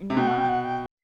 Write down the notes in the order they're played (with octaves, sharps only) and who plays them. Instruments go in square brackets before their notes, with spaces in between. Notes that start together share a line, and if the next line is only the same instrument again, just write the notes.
[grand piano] C3
[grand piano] B2 [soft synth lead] G5
[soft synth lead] F#5
G5
F#5
G5